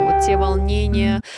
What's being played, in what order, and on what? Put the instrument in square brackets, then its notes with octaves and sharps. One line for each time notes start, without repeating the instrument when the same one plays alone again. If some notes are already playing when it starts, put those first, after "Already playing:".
Already playing: [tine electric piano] C#3 G4 G5
C#2
C#2
C#2
A2
A3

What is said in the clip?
Вот те волнения,